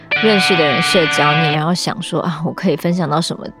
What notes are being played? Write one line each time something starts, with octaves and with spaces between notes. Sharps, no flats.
D5 F#5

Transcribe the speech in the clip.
认识的人社交，你也要想说啊，我可以分享到什么